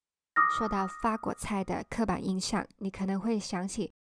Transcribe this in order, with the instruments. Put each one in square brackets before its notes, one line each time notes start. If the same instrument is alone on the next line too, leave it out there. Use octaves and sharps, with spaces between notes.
[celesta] D6 D#6 F6 A#6